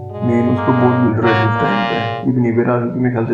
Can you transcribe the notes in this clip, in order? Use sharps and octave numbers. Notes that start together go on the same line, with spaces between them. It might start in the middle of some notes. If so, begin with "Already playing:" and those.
G#3
A#3
F#3 A#3
A#2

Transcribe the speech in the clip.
मेन उस पर बहुत भीड़ रहती है उस टाइम पे। इतनी बेरा मेरे ख्याल से